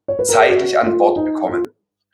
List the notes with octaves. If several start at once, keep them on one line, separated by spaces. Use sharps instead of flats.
C#5
B4
A#4
G#4
F#4
F4
D#4
F4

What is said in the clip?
zeitlich an Bord bekommen.